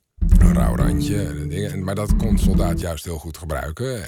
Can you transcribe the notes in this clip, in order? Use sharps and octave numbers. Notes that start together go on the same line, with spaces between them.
E3
F#3
F3
D#3
D3
G#3
G3
F#3
F3
E3